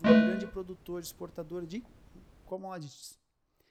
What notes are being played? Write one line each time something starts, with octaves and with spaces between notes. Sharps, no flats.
G#3 A3 B4